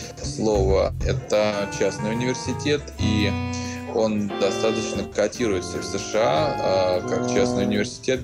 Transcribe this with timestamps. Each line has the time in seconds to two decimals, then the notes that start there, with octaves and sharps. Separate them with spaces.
0.23 C#3 D4
0.55 C2 B2
0.69 D2 D#3
0.85 F1
1.00 E2 C3
1.38 C#3
1.52 E3 D4
1.99 C#3 G#3 A#3
2.45 G2 B2 D#3 G#4
3.00 F#2 B2 F#3 B3
4.30 A3 C4 F4 G4
5.40 F2 G#2 F#4 F5 C6
6.20 A2 G#5
7.03 B2 C6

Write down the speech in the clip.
слово. Это частный университет, и он достаточно котируется в США а, как частный университет,